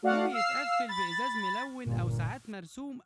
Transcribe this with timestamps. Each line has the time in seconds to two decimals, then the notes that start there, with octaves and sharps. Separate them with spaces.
0.02 A3 F#4 D5 F5 F#5
0.31 F5 E6 F6 C7
0.88 B5 A6
1.85 G1 A#2